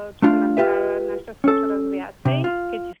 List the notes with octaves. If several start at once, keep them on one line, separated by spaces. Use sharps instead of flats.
A3 D4 F4
F4 G4 B4 E5
C#4 A4
C3
F4